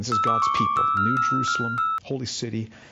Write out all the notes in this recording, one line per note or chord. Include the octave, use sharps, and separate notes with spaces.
E6
D6
C#6
D6
E6
F6
E6
F6
E6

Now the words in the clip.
This is God's people. New Jerusalem, holy city,